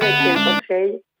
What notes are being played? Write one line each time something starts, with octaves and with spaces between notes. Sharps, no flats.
D3 B3
C#4
G#3 D4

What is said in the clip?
de que el Consejo